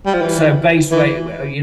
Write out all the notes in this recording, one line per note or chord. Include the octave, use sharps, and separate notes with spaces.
G3
F3
E3
E3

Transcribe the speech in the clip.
so base rate, you